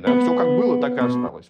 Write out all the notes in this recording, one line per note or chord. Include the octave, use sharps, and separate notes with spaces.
B3
B2